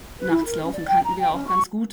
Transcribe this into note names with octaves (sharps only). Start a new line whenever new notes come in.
B4
E4
A#4
C#4
D5
G5
A#5
G5
C#4
C#6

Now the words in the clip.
nachts laufen kannten wir auch ganz gut.